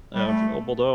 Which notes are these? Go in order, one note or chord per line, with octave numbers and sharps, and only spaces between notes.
G3
A3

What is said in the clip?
Eh, og Både